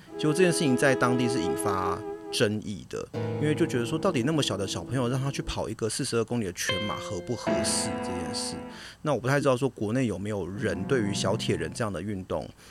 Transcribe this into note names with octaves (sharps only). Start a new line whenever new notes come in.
E4 G#4
F#2 A2 D#3 E3
F3 C5
F2 A2 G#3 B3 E5
B2 F3 G3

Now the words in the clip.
结果这件事情在当地是引发争议的。因为就觉得说，到底那么小的小朋友让他去跑一个四十二公里的全马合不合适这件事？那我不太知道说国内有没有人对于小铁人这样的运动